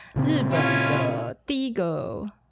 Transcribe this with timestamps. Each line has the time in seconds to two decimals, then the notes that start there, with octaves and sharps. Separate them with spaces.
0.16 A#2 C#3 C4
0.52 C#4 E4 F4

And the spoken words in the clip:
日本的第一个。